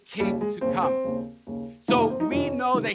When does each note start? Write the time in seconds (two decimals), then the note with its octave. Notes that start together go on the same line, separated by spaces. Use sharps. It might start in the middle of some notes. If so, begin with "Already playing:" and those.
0.20 D#2 C#3 G3
0.41 G#3
0.61 D#2 C#3 C4
0.83 C4
1.04 D#2 C#3
1.47 D#2 C#3
1.88 F2 C3 D#3 A#3
1.99 A#3
2.10 C4
2.20 D#4
2.31 F2 C3 D#3 C#4
2.74 C3 D#3